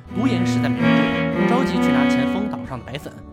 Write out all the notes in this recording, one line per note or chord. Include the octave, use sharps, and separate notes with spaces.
A#2 B3
E3 A#3 C#4
F3 G3
B3 C#4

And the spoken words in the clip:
毒瘾实在没忍住，着急去拿前风挡上的白粉。